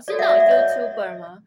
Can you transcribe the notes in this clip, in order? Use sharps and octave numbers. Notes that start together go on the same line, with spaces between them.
F#4 A4 C#5 D5
E5 F#5
D5 E5
D5 E5
C#5 D#5